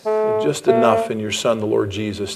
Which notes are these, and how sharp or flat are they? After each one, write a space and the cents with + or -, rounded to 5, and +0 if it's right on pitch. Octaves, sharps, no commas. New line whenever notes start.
A3 -30
A3 +45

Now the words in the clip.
just enough in your Son, the Lord Jesus.